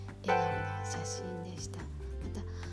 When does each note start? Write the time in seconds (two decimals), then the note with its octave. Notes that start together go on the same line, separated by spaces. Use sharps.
0.28 A4 B4 C5 F#5 G5 A5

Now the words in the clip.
笑顔の写真でした。また